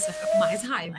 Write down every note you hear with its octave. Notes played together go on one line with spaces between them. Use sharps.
D#5
E5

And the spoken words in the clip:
Você vai ficar com mais raiva.